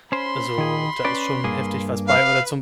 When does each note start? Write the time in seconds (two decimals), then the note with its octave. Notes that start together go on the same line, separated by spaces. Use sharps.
0.12 C#4 C5 B5 C6
0.58 D#3 G#4
1.05 C#4 B4 D5
1.44 G2 A#3 G#4
2.07 B4 F5